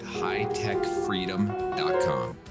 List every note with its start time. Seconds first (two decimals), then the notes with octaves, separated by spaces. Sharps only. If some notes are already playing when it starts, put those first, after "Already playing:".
Already playing: A#2 G3 A#3
0.15 F#4 G#4
0.34 G4
0.45 F#4 G#4
0.64 F#4
0.74 F4 G4
0.97 G4
1.04 F#4
1.27 F4
1.50 F#4
1.72 F#4
1.88 C#5
1.94 A#4 C5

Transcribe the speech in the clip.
hightechfreedom.com.